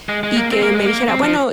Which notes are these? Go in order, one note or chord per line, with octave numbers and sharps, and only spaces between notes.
G#3
G#3
A#3
C4
A#3
G#3
A#3
C4
F3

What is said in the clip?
y que me dijera, bueno,